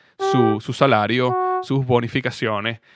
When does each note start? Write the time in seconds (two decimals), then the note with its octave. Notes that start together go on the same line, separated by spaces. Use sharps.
0.20 G4
1.28 F#4